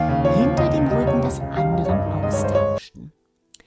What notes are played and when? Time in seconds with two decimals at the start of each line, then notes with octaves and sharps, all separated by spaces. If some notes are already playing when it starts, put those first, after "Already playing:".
Already playing: D#2 F5
0.08 C#3
0.24 F3 C#5
0.41 D#2
0.57 C#2 D#5
0.74 C3
0.90 G3 D#5
1.07 C#2 C#5
1.23 C#2
1.40 C#3
1.56 G3 F5
1.72 C#2
1.85 C#5
1.89 G2 D#5
2.06 D#3
2.22 G#3 D#5
2.33 C#5
2.39 G2
2.44 C5
2.55 G#3 C#5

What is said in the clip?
hinter dem Rücken des anderen austauschten.